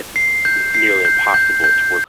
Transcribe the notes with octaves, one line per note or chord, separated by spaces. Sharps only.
C7
G6
C7
G6
G6
G6